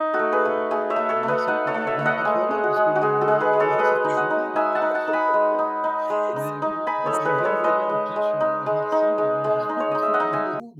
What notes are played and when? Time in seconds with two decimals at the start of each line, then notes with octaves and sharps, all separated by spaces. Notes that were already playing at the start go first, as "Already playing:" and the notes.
Already playing: D#4
0.14 F#4 A4
0.19 A3
0.32 G#4 B4
0.45 A3
0.71 A3 G#4
0.90 C#5 E5
0.96 A3
1.09 A4 C#5
1.23 A3
1.28 B4 D#5
1.47 D#4 D#5 F#5
1.67 A4 C#5
1.74 A3
1.87 C#5 E5
1.99 A3
2.05 D#5 F#5
2.25 G#3 G#4
2.51 G#3
2.63 F#4
2.76 G#3
2.96 F#4
3.01 G#3 G#4
3.21 F#4 A4
3.28 G#3
3.40 G#4 B4
3.53 G#3
3.60 A4 C#5
3.78 G#3 B4 D#5
4.04 D#4
4.17 D#5 F#5
4.30 D#4
4.56 D#4 E5 G#5
4.75 F#5 A5
4.82 D#4
4.94 F#5 A5
5.07 D#4
5.13 G#5 B5
5.34 G#3
5.59 D#4
5.84 D#4
6.10 G#3
6.36 D#4
6.62 D#4
6.87 D#4 G#5 B5
7.06 A4 C#5
7.13 D#4
7.25 G#4 B4
7.38 G#3
7.45 A4 C#5
7.64 G#3 B4 D#5
7.89 G#3
8.16 G#3
8.40 D#4
8.66 G#3
8.92 D#4
9.18 G#3
9.44 G#3
9.69 D#4
9.80 C#5
9.91 D#4 D#5
10.03 E5
10.14 D#5 F#5
10.20 D#4
10.33 E5 G#5